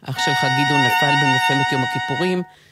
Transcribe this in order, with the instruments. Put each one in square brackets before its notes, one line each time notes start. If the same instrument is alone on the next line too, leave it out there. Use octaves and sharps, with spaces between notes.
[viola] F#5 A#5